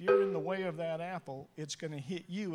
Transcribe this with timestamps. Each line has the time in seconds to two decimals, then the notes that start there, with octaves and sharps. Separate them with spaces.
0.08 G4 B4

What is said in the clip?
you're in the way of that apple, it's going to hit you